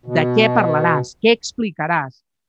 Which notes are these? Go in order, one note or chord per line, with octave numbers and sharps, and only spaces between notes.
B2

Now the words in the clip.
de què parlaràs, què explicaràs.